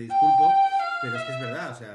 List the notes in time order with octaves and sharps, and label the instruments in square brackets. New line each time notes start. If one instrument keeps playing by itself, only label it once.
[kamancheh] G5
F5
E5